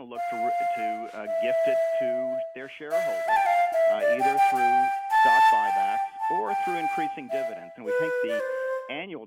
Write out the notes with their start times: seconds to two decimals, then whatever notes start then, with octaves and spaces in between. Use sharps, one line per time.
0.16 F5
1.26 E5
2.92 E5
3.28 A5
3.36 G5
3.46 F5
3.73 E5
4.01 D5
4.20 G5
4.38 G5
4.56 G5
5.11 A5
5.65 G5
6.20 A5
6.47 G5
7.30 E5
7.86 B4
8.28 D5
8.40 C5